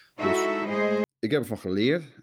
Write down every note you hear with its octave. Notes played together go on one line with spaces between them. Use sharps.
G#3 D#4 E4 F#4 A4 E5
A2 G#3 G#4 C5 D#5